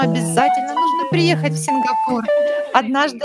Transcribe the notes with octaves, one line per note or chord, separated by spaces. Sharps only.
E3
F#5
B5
D#3
A5
D5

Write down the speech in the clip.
обязательно нужно приехать в Сингапур. Однажды